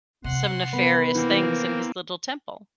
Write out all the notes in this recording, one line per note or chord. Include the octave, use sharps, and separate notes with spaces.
C3 F#5 C6
B3
E3 A#3 C4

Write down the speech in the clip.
some nefarious things in his little temple.